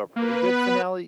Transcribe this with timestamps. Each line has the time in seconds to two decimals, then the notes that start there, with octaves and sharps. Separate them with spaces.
0.16 A#3 B4
0.46 B3